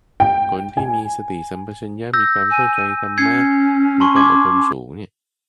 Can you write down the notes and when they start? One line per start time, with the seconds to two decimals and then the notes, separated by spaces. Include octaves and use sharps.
0.20 G5
0.77 G#5
2.14 E6 G6 A#6
2.51 G#5
3.18 C#4 G#6 C7 C#7
4.00 A5 C6 C#6
4.16 C6 D6 G#6